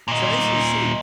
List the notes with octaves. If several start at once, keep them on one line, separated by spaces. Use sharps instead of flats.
A#2 D#4